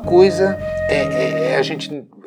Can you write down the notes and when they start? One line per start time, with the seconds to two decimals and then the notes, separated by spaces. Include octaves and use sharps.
0.03 F#2 D3 G3 D#5
0.59 F1 D#5
0.93 D#3 G3 C#4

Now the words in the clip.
coisa é, é, é, a gente